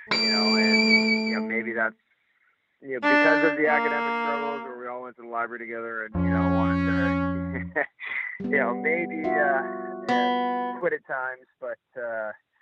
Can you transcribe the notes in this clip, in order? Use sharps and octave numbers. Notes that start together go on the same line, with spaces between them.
A3 D7
D4
A#3
F2 C#4
G3 B3
F4 F#4 E5
B3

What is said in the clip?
you know, and, you know, maybe that's, you know, because of the academic struggles where we all went to the library together and, you know, wanted to, you know, maybe uh, yeah, quit at times, but, uh,